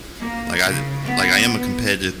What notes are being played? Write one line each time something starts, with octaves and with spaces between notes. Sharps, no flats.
A#3
C#3
B3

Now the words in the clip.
like I like I am a competitive